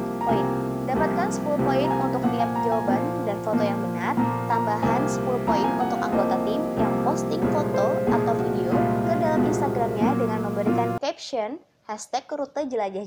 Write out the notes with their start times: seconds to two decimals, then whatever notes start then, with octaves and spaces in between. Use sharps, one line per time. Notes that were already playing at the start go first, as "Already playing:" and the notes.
Already playing: C2 C3 F3 A#3
0.21 A#5
0.29 C2 C3 F3 A#3 G#5
0.93 C2 C3 F3 A#3
1.58 C2 C3 F3 A#3
1.84 A#5
1.91 G#5
2.23 A#2 F3 A#3 F#5
2.40 G#5
2.56 A#5
2.72 G#5
2.88 A#2 F3 A#3
3.53 A#2 F3 A#3
4.17 A#2 F3 A#3 A#5
4.50 A#5
4.82 C2 C3 F3 A#3 G#5
5.47 C2 C3 F3 A#3 A#5
5.64 G#5
5.80 F#5
5.95 F5
6.11 C2 C3 F3 A#3 D#5
6.45 D#5
6.77 C2 C3 F3 A#3
7.42 C2 A#2 F3 G#3 C#5
7.74 C5
8.07 C2 A#2 F3 G#3 G#4
8.39 F#4
8.71 C2 A#2 F3 G#3 F4
9.04 F4
9.36 C2 A#2 F3 G#3 F#4
10.01 A#2 F#3 A#3
10.66 A#2 F#3 A#3 F4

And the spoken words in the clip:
Poin. Dapatkan 10 poin untuk tiap jawaban dan foto yang benar, tambahan 10 poin untuk anggota tim yang posting foto atau video ke dalam Instagramnya dengan memberikan caption hashtag rute jelajah